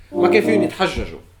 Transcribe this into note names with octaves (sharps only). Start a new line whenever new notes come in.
G#2 G3 D4 F4
A#2 G3 A#3 D#4